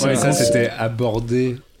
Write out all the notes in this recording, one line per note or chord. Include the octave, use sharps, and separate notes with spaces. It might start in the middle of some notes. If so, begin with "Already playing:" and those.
Already playing: G3 D4 F4
C5 F5
A#4 D5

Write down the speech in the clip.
Ouais, ça, c'était abordé